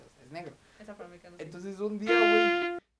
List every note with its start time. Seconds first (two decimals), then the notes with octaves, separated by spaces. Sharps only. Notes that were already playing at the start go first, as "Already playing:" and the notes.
2.08 F4